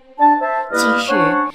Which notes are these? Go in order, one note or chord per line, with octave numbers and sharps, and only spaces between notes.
D4 A5
C5 E5 A5
G2 A#3 E4 B4 D#5 F6
C#4 D4 C5 C#5 F#5 C#6